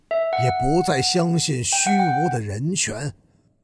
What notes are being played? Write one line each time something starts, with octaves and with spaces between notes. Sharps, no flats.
E5
F#5
G5
F#5
G5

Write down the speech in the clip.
也不再相信虚无的人权、